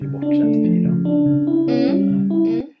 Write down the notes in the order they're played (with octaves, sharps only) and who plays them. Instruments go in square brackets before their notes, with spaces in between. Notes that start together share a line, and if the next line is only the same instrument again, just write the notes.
[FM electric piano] C#3
D4
A3
F3
C#3
D4
C#3
E4
C#4
G3
C#3
E4